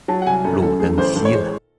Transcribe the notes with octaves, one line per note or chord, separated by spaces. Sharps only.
F#3 A5
F#5
C2 G#5
F#2 A4
F#2 A4
A3 G#4
A1 C5
A1 A4
C#5
G#3 C5